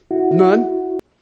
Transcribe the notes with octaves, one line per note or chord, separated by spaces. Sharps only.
E4 F#4
E4 F#4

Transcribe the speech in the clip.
None.